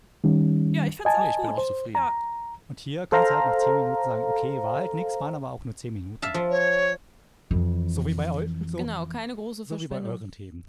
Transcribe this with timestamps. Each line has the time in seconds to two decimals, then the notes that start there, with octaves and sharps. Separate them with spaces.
0.24 D#3 G3 C#4
1.05 D#5 G#5 A5
1.58 C5
1.95 A#5
3.12 A4 C5 F5 A#5
6.22 E5 F5 A5
6.34 F3
6.50 C#5
7.51 F2 E3